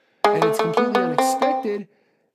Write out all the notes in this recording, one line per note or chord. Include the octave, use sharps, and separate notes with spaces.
G#3
A3
A3
B3
B3
C4
C4